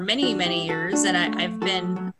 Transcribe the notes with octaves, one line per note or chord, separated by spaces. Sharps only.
E3 D4 F#4
E4 G4
G2
F#4 A4
A3 D4 F#4
A3
F#3 F#4 A4
F#3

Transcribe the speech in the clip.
many many years, and I, have been